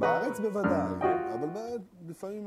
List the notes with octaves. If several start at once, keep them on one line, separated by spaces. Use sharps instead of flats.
B4 A#5 C#6
F#2 D4 F6
F4 F#4 D#5 G5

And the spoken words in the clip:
בארץ בוודאי, אוקיי. אבל לפעמים